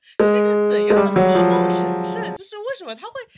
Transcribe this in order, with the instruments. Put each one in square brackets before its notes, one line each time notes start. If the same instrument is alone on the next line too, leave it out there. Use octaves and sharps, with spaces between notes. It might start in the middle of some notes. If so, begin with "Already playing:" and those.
[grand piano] G#3
G#3
G3
F#3
F3